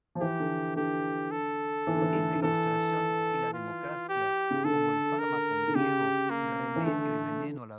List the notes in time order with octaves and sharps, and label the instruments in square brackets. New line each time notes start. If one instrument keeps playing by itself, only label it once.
[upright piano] F3
[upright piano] E3 [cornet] G4
[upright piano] D3
[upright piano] D3 [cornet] G4
[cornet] A4
[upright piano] E3
D3
E3
D3
D3
[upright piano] E3 [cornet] A4
[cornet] F4
G4
[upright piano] C#3
[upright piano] D3 [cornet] A4
[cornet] A#4
[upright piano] D3
[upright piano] C#3 [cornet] G4
[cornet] A#3
[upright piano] E3
[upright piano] D3 [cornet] A3